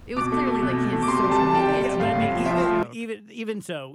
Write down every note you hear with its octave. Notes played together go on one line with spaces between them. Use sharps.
B2 D6
A3
A3
B2
B2
A3
D6
C3 C6
G3
A5
C3
A5
G3 G5
G3
G3
A2 F5
A2
F3
F3 E5
F3